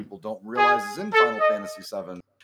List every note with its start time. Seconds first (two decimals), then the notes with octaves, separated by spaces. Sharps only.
0.56 G#4
1.12 A4
1.40 D#5